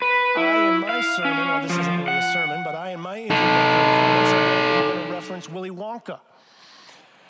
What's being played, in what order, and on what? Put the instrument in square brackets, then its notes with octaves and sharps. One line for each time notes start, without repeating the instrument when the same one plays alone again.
[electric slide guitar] B4
E4
F5
C#4
F3
F#5
[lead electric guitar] D#4 A4